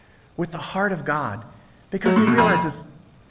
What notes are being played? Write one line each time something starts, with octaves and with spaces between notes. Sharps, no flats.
F#3
A2
B2
F2